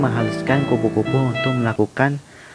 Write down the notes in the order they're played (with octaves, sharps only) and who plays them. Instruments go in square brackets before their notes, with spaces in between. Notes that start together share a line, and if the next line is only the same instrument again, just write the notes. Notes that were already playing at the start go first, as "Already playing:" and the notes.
Already playing: [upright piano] A1 A2 E3 G3
[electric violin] D5
[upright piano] A1 A2 E3 G3 [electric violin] E5
[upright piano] C2 C3 G3 A#3 E4 [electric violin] E5
[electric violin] E5